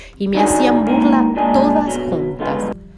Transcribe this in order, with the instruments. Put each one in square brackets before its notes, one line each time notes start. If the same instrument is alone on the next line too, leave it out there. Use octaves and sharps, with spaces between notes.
[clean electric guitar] D#3 F#3 D4 G#4
G#2 D#3 A#3
A#2 G#3 D4 G#4
B1 B2 F#3
D2 D3 G#3 B3 F4